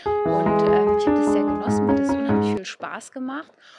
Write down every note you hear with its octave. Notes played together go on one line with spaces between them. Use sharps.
G#4
E3
G#3
G#4
G#4
D4
G#3
G#4
G#2
C#4
C#4
G#2